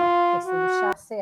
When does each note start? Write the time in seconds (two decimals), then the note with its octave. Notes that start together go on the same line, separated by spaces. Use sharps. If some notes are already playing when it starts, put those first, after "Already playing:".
Already playing: F4
0.46 F#4